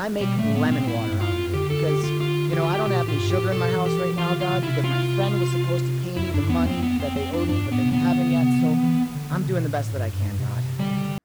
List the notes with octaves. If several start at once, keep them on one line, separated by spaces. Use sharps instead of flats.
B2 G3
A2 A3
B3
B2
C4
A2 E4
G2
F4
F2
D3 G4
A4
G4
F4
F4
G4
F4
G4
B2 G4
A2
F4
G2
G4
A2
B2 A4
E3
G4
F3
F3
E3 F4
D3
F4
C3
E4
C3
F4
F2 E4
G2 D4
E2 B3
F2 C4
B3
C4
C4
D4
G2 D4
A2
B3
C3
B3
D3
D3
C3
E3
E3
D3
D3
B2
A2
G2
G2
G2
C3
B2
C3
D3 G3
C3
D3